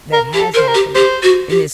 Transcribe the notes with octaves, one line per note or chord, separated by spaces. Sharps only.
A#4
G4
A4
A#4
C5
A#4
G4
G4 C5
F#4
G4